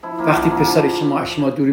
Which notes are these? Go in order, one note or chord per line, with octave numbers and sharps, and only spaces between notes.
F3 E4
F3 A#3
D3
F3 A#3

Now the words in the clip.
وقتی پسر شما از شما دوری